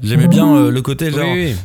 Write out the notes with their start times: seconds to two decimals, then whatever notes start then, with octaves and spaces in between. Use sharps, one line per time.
0.15 D#3
0.24 F3
0.33 G#3
0.42 D4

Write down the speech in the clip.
J'aimais bien euh, le côté genre, Oui, oui.